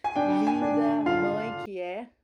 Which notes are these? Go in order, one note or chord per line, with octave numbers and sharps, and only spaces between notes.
G#5
D4 G5
G#5
D4
F4 F5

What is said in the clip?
linda, mãe que é.